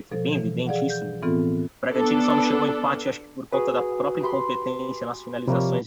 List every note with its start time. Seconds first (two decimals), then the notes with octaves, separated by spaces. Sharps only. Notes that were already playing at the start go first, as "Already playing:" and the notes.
0.11 B2 F3 A4 C5
0.32 E3
0.66 G#4 D5 F5 F#5
0.90 G6
1.22 A2 E3 B3 C4 F4 A4
1.93 B3 D4 A4
3.53 F#4 G#4 B4
4.22 G4 B5 C6
5.47 C3 F3 G3 A#3 C#5